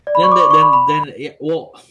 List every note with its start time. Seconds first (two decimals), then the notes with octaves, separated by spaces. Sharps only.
0.07 D5
0.15 B5
0.23 C#6
0.32 D6
0.40 C#6
0.51 C#6
0.62 B5
0.73 B5